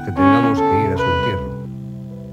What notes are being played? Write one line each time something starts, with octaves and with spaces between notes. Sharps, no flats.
C#4
A4
B4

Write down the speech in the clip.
que tengamos que ir a su entierro